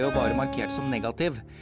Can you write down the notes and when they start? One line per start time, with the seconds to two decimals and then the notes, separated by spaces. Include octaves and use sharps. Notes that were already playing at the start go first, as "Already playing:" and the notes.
0.02 D#4
0.13 C#2 C#3 G#3 C#4
0.57 C#4